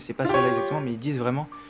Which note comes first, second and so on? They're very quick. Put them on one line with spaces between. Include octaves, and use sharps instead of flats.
F4 G4 C#5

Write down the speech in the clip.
c'est pas celle-là exactement, mais ils disent vraiment